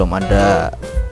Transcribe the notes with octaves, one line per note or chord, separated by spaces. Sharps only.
F#3
E3